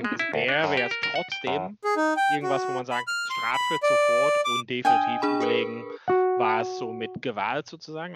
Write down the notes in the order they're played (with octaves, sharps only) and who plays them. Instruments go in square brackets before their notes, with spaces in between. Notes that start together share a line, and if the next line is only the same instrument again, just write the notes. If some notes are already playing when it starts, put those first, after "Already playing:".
[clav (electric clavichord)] G#3
E4
D2
D4
F#2
G4
A#4
A#4
F#5
G5
F#2
[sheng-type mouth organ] G#4
D#4
G5
F#4
B5
F6
C6
B5
D5
D6
[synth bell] D4 [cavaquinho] D#5 G5 G#5
[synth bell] D4 G#4 B5
G#4 A#4 B4
[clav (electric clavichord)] F#4 F#5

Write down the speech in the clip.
gewesen wäre, wäre es trotzdem irgendwas, wo man sagt, Straftritt sofort und definitiv überlegen, war es so mit Gewalt sozusagen.